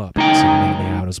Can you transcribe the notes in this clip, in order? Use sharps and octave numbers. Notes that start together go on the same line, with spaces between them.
C#2 D#4 G5